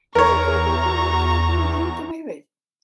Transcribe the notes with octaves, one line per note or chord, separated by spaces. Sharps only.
E2 A#4 C#5 A#5 C#6